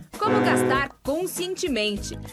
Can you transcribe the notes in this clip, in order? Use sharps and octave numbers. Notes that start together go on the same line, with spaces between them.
G#2 B2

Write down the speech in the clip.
como gastar conscientemente.